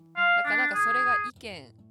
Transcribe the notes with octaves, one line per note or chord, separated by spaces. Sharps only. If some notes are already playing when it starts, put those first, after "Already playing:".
F5
D4
G#4